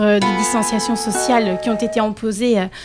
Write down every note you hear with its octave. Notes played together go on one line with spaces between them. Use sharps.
B3 F4 A4 G#5 B5
F#4 D#5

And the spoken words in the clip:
de distanciation sociale qui ont été imposées